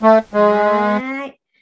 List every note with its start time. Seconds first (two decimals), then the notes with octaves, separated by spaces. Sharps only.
0.03 A3
0.34 G#3